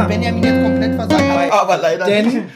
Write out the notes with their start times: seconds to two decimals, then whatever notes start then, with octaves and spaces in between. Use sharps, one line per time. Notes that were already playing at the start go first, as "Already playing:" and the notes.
Already playing: F#2 F3
0.43 C4
1.10 D#4
1.18 C#4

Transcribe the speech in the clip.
wenn Benjamin jetzt komplett versagt hat, Weil- aber leider nicht.